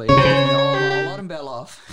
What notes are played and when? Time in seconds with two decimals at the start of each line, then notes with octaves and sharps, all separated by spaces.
0.09 C#3 C#5
0.17 C3
0.20 C#3 C5
0.33 C#5
0.46 C#5
0.58 C#5
0.74 G4
0.90 G4